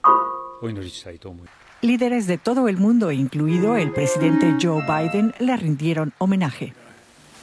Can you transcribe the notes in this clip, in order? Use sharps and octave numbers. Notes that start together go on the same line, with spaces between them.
F4 A#4 C5 B5 C#6 D#6
A2 C3 D#3 D4 E4 G#4
D4 F4 C5
C#4 D#4
E2 A#2 A3 D#5 F5 E6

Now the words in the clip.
Líderes de todo el mundo, incluido el presidente Joe Biden, le rindieron homenaje.